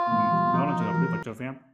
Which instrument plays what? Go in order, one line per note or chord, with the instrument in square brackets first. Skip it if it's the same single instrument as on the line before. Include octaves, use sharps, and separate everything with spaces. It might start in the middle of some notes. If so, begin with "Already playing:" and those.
Already playing: [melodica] F4
[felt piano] A#2
G3
[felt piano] F3 [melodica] D#4
[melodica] D#4
[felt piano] F3
[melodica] A#4
[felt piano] F3